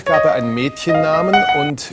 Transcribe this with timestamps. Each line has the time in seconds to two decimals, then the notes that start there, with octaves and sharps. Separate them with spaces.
0.06 C#5
0.14 D#5
0.89 D#5
0.94 F5
1.13 D#5
1.33 F#5
1.49 F#5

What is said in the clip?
gab er einen Mädchennamen und